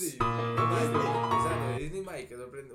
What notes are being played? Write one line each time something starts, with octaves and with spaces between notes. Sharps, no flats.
A#2 B5 D#6
A#3
A#2 C#6 E6
A#3
A#2 B5 D#6
G#5
A#3 A#5
B5
A#2 A#5 C#6
A#2